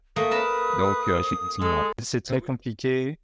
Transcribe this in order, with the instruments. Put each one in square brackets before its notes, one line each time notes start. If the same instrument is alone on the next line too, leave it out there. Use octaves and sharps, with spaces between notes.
[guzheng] A3 A#3 [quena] D#6
[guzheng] A#4 A5 B5 [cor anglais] B4
[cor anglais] G#3 [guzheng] A4